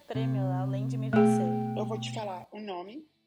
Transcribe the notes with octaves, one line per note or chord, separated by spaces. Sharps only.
C3
B2 A3 G#4 G5